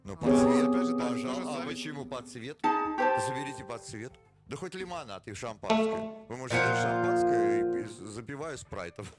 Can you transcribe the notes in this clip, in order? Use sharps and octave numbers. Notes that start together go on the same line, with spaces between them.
B3 C4 G4 G#4 C#5
D#4 G#4 A5
G4 C5 A5
A3
A#2 F3 F4 F#5